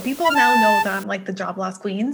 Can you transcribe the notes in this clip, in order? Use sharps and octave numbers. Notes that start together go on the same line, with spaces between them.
B5
F6
A5